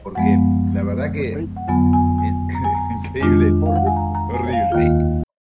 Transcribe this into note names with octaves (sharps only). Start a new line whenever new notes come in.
F#2 F3 G#3 B3 F#5
F#5
F2 D3 F#3 B3 G#5
G#5
G#5
A#5
G#5
A#5
F2 D#3 G#3 D4 F4
F5
F#5
G#5
A#5
A#5
G#5
F5
D#2 D#3 A#3 F4